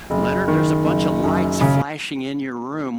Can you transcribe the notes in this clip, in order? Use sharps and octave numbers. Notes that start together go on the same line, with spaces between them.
F#1
D#3
F#1
F#2
C#3